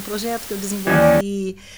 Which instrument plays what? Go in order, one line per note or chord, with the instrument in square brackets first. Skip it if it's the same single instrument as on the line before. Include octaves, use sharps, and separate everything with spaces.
[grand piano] D#2 E3 [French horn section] C#4 D5